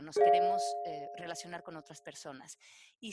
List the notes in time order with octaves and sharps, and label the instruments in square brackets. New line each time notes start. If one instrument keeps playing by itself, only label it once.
[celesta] G#4 D5 F5